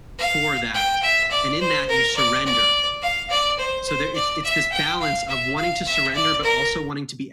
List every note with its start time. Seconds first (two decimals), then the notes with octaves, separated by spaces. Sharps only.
0.18 F5
0.74 G5
1.02 E5
1.31 D5
1.60 C5
1.89 A#4
2.16 D5
2.45 D5
3.02 F5
3.30 D5
3.58 C5
3.87 C5
4.15 D5
4.44 E5
4.72 G5
5.01 F5
5.29 E5
5.57 F5
5.86 E5
6.15 D5
6.43 A#4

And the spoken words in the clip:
for that. And in that, you surrender. So there, it's, it's this balance of wanting to surrender, but also wanting to be